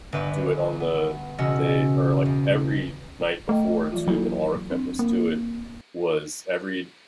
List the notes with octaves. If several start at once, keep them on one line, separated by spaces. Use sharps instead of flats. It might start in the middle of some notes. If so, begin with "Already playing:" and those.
G1 G4 B4 E5 C#6 F#6
B3
E1 C#3 C#4 F#4 D#5 E6
E2
A3 D#5 G5
E3 F#3 F4
F#3 A#3 E4 A4
C4 D4
A#3